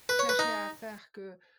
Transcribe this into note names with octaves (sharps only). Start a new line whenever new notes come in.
B4
C#5
B4
D#4